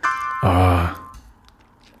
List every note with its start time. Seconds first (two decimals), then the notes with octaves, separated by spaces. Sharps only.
0.03 C6 D6 E6 F#6 G6 A6